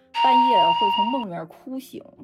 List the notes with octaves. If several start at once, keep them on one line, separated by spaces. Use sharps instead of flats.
A#5